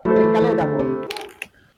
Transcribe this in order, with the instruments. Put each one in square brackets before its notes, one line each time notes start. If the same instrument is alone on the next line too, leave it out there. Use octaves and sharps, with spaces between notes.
[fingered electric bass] F#3 [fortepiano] A3 E4 A4 C5
[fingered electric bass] F#3
E3
E3
D3
C3